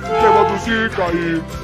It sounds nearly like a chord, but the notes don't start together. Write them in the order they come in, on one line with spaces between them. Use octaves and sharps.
F5 A4 G#5